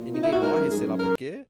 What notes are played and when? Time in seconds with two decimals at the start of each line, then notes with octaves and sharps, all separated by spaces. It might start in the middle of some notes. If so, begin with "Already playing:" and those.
Already playing: A#2
0.14 D#4
0.23 E4
0.32 F#4
0.41 G#2 A#4
0.56 F#2
0.66 F#2
0.70 G#2 G#4
0.85 F#2
0.99 A#4